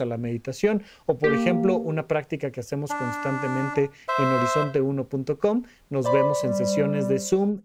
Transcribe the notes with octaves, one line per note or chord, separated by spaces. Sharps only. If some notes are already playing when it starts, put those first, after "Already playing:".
A#3 G4
D4
C5 E5
C5 D5 B5
G3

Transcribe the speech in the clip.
a la meditación, o por ejemplo, una práctica que hacemos constantemente en horizonte1.com, nos vemos en sesiones de Zoom